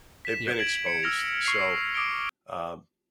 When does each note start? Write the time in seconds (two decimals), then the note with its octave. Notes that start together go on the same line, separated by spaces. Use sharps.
0.25 B6 E7
0.59 G#6 D7 F#7
0.86 C#7
1.03 E6 F6 A#6 F7
1.44 C#6 C7 F7
1.94 D6 D#6 C7 D7 G7